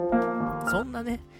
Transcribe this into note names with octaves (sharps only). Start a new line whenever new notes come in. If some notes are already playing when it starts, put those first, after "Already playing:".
Already playing: F3
A#3
D#2
F6